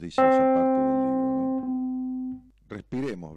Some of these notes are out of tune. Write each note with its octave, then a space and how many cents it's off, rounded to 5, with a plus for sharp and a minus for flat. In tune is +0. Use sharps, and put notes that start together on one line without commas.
C4 +5
C4 -35